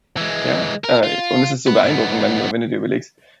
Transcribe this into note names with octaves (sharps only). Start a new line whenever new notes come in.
E3 G#3
A#4
F4
B3 B4
G#2 B3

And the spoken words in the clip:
Ja, äh, und es ist so beeindruckend, wenn du, wenn du dir überlegst,